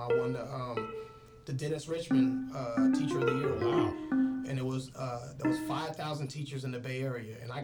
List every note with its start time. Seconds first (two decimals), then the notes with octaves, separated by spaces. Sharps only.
0.10 A#4
0.77 A4
2.11 C4
2.77 C4
2.93 D4
3.11 F4
3.22 A#4
3.28 A4
3.44 G4
3.61 F4
3.73 F4
3.78 D#4
4.12 C4
5.45 D#4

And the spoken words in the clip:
I won the um, the Dennis Richmond uh, Teacher of the Year award. Wow. And it was uh, there was five thousand teachers in the Bay Area, and I